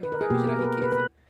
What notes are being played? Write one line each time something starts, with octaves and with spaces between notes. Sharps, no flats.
B4
A#4
G#4
B2 A#3 G4
A#4
B4
A#4
B4
B4